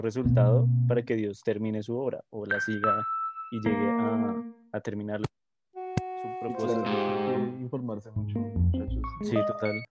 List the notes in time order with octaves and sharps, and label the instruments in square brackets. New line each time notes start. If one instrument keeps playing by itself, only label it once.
[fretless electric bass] B2 A#3 C4
[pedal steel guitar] G6
E6
A#3
[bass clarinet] F#4
[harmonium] F4 C5
[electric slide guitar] G#2 [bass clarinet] G4
[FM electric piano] G#2
A#3
F2
C4
A1
C#6
G#3
D#5
D#5
C#7